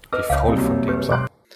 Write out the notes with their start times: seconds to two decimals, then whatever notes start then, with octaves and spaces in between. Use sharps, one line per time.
0.13 B4 D#5 D6 E6 F6
0.30 C#2 C#5 F5
0.48 C2 C3 F#3 A#3
0.88 G4 B4 C#5
1.10 B2 F#3 G#3 C6 D6 F#6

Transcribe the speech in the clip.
Wie faul von denen. So.